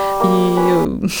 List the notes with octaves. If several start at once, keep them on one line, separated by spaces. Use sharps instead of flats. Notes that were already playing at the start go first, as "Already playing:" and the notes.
Already playing: G3
A#3
C#4 B4